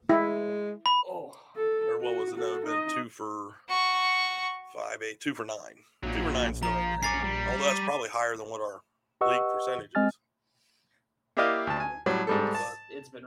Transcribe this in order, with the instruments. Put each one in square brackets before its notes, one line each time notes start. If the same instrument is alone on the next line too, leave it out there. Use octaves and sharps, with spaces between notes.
[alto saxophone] G#3 [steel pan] E4
[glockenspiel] B5
[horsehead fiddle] A4
F#4
F#4 A4
D#4 D#5
[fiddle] F#4 C#6
[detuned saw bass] A#1 [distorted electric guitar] A#2 F#3
[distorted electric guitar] F3 [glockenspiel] A#5
[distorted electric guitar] C#4 A#4 [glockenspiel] D6 A6 C7
[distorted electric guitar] G3
[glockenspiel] D6 B6 D#7
[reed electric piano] G4 B4 D#5 F#5 C#6 E6
G#3 C4 D#5 G#5 F6 A6
[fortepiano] A#3 E4 G4 D5 D#5 F5
D2 A5
G#5
A2 F#3 G3
G#2 G3 A4
A5